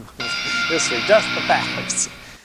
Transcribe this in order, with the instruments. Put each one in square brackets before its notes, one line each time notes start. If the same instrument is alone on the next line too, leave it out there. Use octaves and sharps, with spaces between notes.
[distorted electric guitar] B1 F5